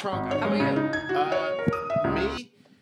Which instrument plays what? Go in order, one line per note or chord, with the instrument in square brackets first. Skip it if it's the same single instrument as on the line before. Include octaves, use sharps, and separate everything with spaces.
[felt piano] G#1
C#5
G#3
C#3
D#4
G#6
F#4
C#5
A#4
D#6
E5
C#2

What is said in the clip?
drunk. I'm How not- about you? Uh, me,